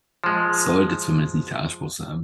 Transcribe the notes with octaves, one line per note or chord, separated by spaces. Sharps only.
F3 G#3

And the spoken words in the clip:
Sollte zumindest nicht der Anspruch sein,